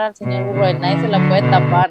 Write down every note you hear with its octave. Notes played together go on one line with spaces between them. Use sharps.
B2
B2 D3
C#3 E3
D3 F#3
B2 D3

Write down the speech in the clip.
al señor Burroel, nadie se la puede tapar,